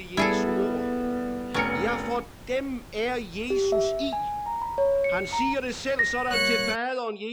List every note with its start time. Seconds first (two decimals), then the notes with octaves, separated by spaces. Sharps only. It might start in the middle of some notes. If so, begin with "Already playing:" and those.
0.17 G3 B3 E4 G#4 A4
1.54 F1 C#4 A#4 C#7
3.50 G4
3.72 E5
4.13 G#5
4.46 A#5
4.62 B5
4.78 C#5
5.04 C#7
5.33 A#5
5.99 A#6
6.30 G3 A#3 C#5 F#6 C#7